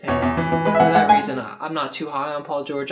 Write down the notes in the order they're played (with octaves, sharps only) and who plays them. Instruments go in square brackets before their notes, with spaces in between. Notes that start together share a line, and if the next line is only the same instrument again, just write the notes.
[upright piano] E2 C#5
E2
E3
E3
G#3 B4
E5
E3 F#5
G#3 F#5
G#3 G#5